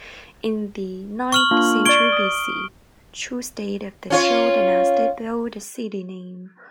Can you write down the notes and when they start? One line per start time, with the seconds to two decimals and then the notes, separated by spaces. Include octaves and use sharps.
1.32 C#6 F6 F#7
1.51 A#3 D4 F4
1.85 D5 C#6 G#6 D7 G7
2.12 D#6
4.10 C#4 F4 C#5